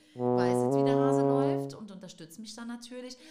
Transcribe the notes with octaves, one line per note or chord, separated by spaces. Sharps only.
B2
C#3